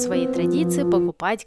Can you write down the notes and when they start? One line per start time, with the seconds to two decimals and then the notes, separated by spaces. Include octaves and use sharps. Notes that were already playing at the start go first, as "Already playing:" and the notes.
Already playing: B3
0.12 C4
0.35 F3
0.57 F3
0.80 F3